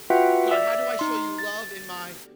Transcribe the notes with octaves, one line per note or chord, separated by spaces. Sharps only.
F4 F#4 B4 E5 F#5 G5
D5 E5 E6
D#4 C6
A6